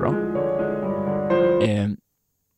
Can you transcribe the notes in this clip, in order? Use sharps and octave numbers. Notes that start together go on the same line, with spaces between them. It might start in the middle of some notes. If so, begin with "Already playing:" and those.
Already playing: D3 F3 G#3
G#3
D3 C#5
G#3
G2
D3
F3 C5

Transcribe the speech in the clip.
då. Eh,